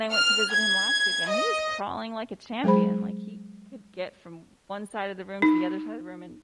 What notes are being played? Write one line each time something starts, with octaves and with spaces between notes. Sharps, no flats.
F6
G#6
D#5
F#3 G#3 G#4 C5 B5
D#4